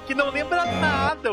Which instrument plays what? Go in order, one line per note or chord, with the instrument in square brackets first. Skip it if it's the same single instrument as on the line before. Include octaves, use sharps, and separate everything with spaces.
[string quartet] C4
[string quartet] F#2 C#3 G#5 [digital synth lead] F5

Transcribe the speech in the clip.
que não lembra nada